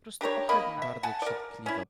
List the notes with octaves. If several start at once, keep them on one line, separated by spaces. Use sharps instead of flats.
D4 G4 A#4 C#5
A#3 D#5 B5
E5
F#5 G#5 A5
A#4 D5
C#4 E4